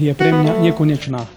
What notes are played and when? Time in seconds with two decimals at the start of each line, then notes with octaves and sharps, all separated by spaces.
0.20 F#4
0.32 B3
0.44 A3